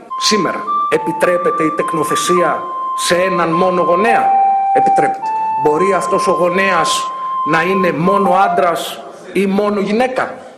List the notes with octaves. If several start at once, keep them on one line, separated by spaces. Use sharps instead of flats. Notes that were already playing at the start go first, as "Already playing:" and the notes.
C6
D6
A5
D6
C6
D6
D6
C6
C6
G5
A5
C6
C6
G5
F5